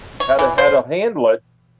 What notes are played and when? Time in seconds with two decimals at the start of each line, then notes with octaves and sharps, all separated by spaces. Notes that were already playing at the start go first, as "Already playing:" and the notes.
0.20 C#5
0.39 E3
0.58 C5